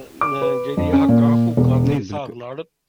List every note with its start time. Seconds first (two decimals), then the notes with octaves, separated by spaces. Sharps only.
0.21 D6
0.42 B4
0.77 F2
0.93 C#4
1.08 A#2
1.57 E1